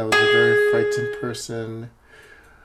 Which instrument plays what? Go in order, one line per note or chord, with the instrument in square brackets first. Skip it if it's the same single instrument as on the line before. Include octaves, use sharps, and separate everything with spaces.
[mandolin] G#4